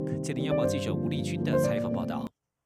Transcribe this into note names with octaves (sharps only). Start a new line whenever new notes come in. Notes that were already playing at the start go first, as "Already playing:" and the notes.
Already playing: C3 D#3 G3 C4
C3
D#3 G3 C4
D5
G2 C5
D3 F3 A#3
G2
D3 F3 A#3
C5
A#2 D5
A3 C4